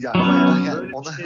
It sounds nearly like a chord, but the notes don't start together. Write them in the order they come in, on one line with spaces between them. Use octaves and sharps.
F#3 B3 C#4